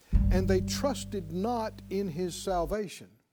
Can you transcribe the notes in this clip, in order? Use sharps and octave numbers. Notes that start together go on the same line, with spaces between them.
G1 G3